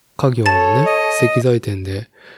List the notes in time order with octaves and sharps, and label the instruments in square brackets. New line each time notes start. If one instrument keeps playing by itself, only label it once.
[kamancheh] A4 C#5 [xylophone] A5 A6
[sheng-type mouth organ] D#5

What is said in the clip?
家業のね、石材店で、